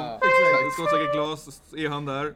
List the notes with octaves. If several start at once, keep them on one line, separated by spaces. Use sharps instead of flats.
C5
D5